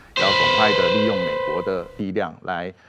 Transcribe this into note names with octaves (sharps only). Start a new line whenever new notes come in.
B4 C5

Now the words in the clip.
要赶快的利用美国的力量来